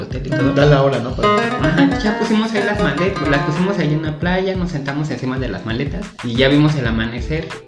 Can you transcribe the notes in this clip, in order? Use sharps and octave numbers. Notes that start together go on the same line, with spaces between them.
D#4
C#4
G#3
A#3
B3
D#4
C#4
B3
A#3
B3
A#3
G#3
F3
F3
D#3
F3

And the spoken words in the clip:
hotel y todo Da la hora, ¿no? Para el. Ajá, ya pusimos ahí las maletas, las pusimos ahí en la playa, nos sentamos encima de las maletas y ya vimos el amanecer.